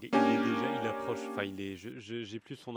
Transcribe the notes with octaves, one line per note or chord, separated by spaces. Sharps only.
A#3 C#4 D4 G4 A#4 G#5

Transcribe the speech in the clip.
Il, est- il est déjà, il approche, enfin, il est, je- je- j'ai plus son